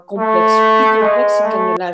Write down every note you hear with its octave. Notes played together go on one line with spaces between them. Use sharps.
A3
G#3
A3